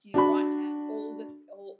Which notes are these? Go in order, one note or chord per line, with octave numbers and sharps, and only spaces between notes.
D4 F#4 B5